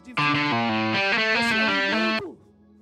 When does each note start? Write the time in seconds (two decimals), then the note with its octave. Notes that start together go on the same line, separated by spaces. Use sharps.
0.19 D3
0.35 D3
0.52 A#2
0.69 A2
0.94 G3
1.12 A#3
1.18 A3
1.35 A#3
1.52 A3
1.68 G3
1.92 A3